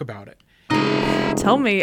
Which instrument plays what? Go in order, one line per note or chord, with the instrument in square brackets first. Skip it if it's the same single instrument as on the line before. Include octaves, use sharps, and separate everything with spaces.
[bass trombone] F1 [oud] C#3 G#3 [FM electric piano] D#4 A#5 [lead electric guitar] E4 D#5